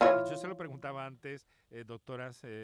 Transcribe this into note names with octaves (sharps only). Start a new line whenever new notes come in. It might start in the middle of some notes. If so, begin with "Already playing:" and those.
E3 F4 C#5